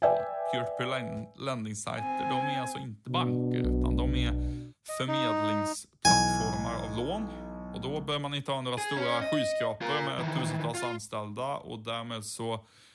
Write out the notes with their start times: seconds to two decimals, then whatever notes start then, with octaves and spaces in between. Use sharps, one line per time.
0.02 B4 D5 E5 G5 G#5
1.98 C4 G#5
3.09 B2 D4
3.64 B1
4.89 D#5
5.08 D#4
6.05 B1 E3 G#5
8.78 G#4
8.97 C#4
9.21 D#5
9.81 F4 A#4
10.19 D#3 E3
10.74 F4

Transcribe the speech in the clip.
Och peer-to-peer lending-sajter, de är alltså inte banker utan de är förmedlingsplattformar av lån. Och då behöver man inte ha några stora skyskrapor med tusentals anställda och därmed så